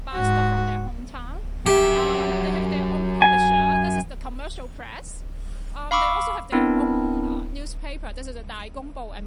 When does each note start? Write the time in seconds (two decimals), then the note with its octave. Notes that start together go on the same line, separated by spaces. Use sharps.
0.13 G#2 F#4
1.66 F#2 G4 E5
3.22 G#5
5.91 F5 B5 C#6 D6 E6
6.52 B3 C4 D4 E4 A#4